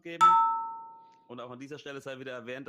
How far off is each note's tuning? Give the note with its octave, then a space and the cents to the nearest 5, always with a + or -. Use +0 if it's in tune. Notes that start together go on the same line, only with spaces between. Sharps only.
A#5 -40 E6 -5